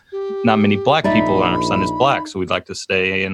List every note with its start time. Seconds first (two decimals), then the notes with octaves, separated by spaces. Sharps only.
0.12 G4
1.04 A#1 D#4 D5 E5 B5